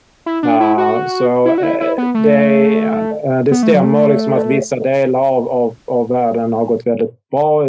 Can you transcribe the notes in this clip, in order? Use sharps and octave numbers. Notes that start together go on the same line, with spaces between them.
E4
D4
E4
F#4
E4
F#4
E4
E4
B3
A3
B3
A3
F#3
A3